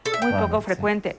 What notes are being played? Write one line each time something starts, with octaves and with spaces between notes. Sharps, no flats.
A4
E5
G5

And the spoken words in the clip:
muy poco frecuente.